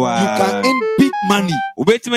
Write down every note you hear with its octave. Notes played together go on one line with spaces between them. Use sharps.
F#3
D#5
B4
C6
A4
F#4
G#5
F3
G5